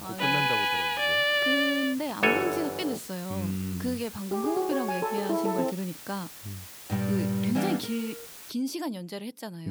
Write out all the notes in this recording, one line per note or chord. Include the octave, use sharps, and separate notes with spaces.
B4 G#5
D5
G1 F#2 E3 A4 C#5 G#5
G4
G#4
F#4
C#5
G#5
A4
G#4
E4
A4
C4
G2 A#2 G3
E3 G3 A#3 B3 D4
A#4